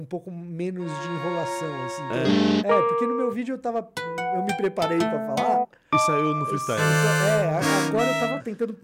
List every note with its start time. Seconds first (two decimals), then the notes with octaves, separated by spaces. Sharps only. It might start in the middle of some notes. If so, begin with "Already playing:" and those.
0.80 F4 C#5 A#5
2.26 G2 A3 G#4
2.69 A#4 D6
3.97 B4
4.18 F#5
4.49 G5
4.82 A4
5.00 A3
5.37 B3
5.93 D#5 A5 D6
6.77 D#3 F4 A4 C5 D5 F#6
7.62 A#3 B3 C#4 D#4 A#4 C#5
7.98 A#4 E5